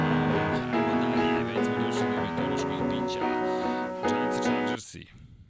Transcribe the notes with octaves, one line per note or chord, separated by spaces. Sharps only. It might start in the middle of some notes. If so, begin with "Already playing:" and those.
Already playing: E2 D#3 G#3 B3
E2
D#3 G#3 B3
B2
A#3 E4 G#4
B2
A#3 E4 G#4
A#2
G#3 B3
A#2
G#3 B3
E2
C#3 F#3 B3
E2
C#3 F#3 B3
F#3
B3 D#4 F#4
F#3
B3 D#4 F#4
F#3
B3 D#4 G#4 B4
F#3
B3 D#4 G#4 B4